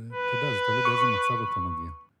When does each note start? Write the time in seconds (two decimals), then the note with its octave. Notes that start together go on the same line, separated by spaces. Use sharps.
0.13 B4
0.85 C#6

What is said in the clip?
אתה יודע, זה תלוי באיזה מצב אתה מגיע.